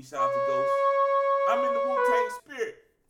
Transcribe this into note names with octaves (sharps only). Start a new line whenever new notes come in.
C#5
B4